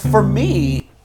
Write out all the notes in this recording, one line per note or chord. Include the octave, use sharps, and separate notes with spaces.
D2 C#3 B3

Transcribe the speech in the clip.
for me,